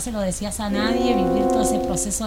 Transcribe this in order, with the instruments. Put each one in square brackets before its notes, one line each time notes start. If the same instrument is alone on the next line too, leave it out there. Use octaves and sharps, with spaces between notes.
[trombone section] B3 C4 F4 F#4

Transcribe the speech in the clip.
se lo decías a nadie, vivir todo ese proceso